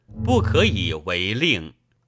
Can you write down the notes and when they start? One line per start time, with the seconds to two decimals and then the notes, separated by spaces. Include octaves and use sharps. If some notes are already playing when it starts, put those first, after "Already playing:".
0.11 F1 A2